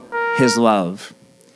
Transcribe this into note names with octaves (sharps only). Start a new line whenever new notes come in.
A#4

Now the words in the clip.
his love